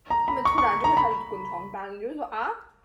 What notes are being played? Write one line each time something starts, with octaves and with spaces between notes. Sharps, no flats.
A#5
B5
C#6
C#6
A#5
B5